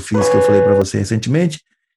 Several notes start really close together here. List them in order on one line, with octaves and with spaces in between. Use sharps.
B4 C#5 G#5